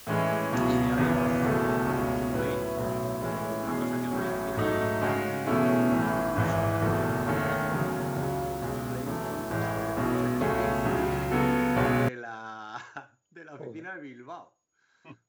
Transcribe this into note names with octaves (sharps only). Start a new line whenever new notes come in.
A2 E3 G#3 C#4
C#2 B2 F#3
G#1 F#2 C#3 E3 B3
F#1 E2 B2 A3
C#2 B2 G#3 C#4 E4
A2 F#3 C#4 E4 B4
B1 A2 F#3
A2 E3 G#3 C#4
E2 B2 G#3 C#4 G#4
A1 A2 F#3 C#4
G#2 F#3 A3 D#4
C#3 G#3 C#4 F#4
E2 B2 A3 C#4 E4
A1 A2 E3
G#1 G#2 E3
F#1 E2 B2 A3
D#2 D#3 A3 C#4 G#4
F#1 E2 C#3 F#3 C#4
C#2 C#3 F#3
B1 B2 G#3
F#2 E3 A3 E4 A4
A1 A2 E3 G#3
B1 B2 G#3 C#4
C#2 B2 A3 C#4 G#4
C#2 C#3 F#3
C#3 F#3 B3 F#4 A4
B1 B2 G#3 C#4 F#4